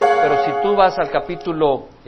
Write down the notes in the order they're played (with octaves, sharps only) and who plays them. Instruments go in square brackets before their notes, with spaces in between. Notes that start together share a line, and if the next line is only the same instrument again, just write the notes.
[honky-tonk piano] G#4 C#5 F5 F#5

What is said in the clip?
Pero si tú vas al capítulo